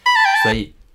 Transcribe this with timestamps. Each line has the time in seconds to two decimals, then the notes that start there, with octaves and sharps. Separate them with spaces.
0.06 B5
0.16 A5
0.25 G5
0.35 A5